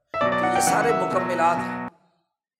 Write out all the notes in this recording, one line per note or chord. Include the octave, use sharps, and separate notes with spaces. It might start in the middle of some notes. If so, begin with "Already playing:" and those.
E5
B2 F#3 D5
D5
F#5
G5
C#3 E3 F#5
F#5
E5
B2 F#3
B2 F#3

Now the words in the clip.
تو یہ سارے مکملات ہیں۔